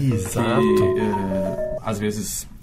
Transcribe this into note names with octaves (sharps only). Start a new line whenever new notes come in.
A#4
F4
F#4
F#4
E5
E4
A#5
D5
E5
D#5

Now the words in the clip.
Exato. Que, uh, às vezes